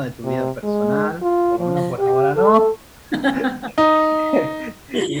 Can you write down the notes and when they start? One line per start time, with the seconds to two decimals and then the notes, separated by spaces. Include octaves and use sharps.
0.24 C3
0.63 G#3
1.22 F4
1.59 F3
1.99 G4
2.35 A4
3.78 D#4